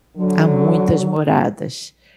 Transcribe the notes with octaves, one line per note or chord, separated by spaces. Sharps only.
D3 F#3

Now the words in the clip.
há muitas moradas